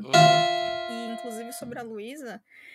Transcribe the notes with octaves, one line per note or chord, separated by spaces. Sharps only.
F4 E5